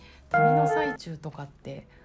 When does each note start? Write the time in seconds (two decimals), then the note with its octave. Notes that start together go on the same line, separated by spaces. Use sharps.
0.34 D#3 F5
0.69 A4